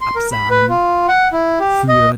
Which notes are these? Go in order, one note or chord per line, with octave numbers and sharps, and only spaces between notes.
C6
A#4
B5
B4
F4
F#5
E4
G4
D#5